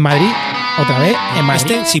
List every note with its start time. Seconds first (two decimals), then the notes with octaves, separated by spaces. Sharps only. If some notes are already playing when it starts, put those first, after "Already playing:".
0.11 A#2 G3
0.32 G#2 C#3
0.54 B3
1.14 G2
1.33 A#3
1.73 E4